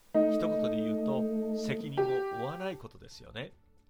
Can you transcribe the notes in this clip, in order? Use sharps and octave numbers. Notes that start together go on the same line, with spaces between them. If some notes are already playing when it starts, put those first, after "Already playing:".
A3 D#4
G4